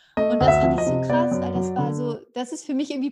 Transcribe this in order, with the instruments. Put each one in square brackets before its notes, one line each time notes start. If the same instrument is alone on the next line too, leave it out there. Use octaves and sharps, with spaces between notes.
[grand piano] A3 D#5
D2
E5
F3
D#5
C3
B3 D5
F#2
F#3
D3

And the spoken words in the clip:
Und das fand ich so krass, weil das war so, das ist für mich irgendwie